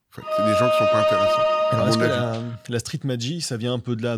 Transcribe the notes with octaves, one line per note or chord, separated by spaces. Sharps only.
D#5 A#5